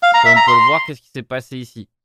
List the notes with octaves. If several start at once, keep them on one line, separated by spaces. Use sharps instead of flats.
F5
A#5
E5
A#5
C6